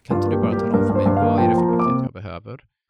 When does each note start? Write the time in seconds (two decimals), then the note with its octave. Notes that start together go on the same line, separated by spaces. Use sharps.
0.11 G2 F4
0.27 A#3
0.32 G4
0.42 G3
0.52 G4
0.58 A#3
0.74 G2 A#4
0.89 G2
0.95 C5
1.06 G2
1.17 F5
1.22 A#3
1.38 F3 G5
1.53 F3 A#5
1.69 A#3
1.79 D6
1.85 C3